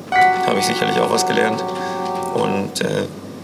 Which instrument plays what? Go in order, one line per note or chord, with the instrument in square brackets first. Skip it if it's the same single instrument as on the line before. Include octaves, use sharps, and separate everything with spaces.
[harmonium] F#3 G4 [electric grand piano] F#5 F#6 B6